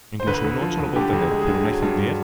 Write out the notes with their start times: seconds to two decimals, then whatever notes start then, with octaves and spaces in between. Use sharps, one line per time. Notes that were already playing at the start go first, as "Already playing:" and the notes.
0.20 C5
0.27 D2 B4
0.44 D2
0.61 F3
0.79 D2
0.96 D3 G4
1.13 D2
1.18 G#4
1.31 G#3
1.42 G#4
1.48 D3
1.65 F#3
1.82 G2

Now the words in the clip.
Incluso un 8 lo puedo entender, pero un iPhone 10,